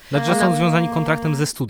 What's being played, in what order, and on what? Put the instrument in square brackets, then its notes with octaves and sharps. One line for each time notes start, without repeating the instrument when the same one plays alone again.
[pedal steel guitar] A#3